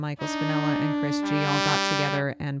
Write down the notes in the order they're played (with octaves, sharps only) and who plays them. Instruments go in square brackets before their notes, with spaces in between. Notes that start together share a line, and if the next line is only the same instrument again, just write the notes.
[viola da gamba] D4 [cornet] D#4
[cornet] G3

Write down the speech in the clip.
Michael Spinella and Chris G all got together and